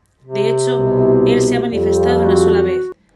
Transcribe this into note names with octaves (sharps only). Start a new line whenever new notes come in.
C3
C2 B2
F2 G3
F#4